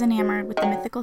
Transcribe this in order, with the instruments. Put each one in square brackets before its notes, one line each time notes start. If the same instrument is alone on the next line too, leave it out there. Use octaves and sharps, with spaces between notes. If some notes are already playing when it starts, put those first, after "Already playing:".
Already playing: [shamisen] F#3
[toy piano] F#4 C5 D#5
[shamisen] D#3
[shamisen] F#3 [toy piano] A4 D5 G5 A#5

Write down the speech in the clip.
enamored with the mythical